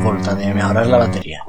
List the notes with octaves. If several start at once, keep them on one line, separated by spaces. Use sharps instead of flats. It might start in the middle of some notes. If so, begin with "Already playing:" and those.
Already playing: F#2
G2
F#2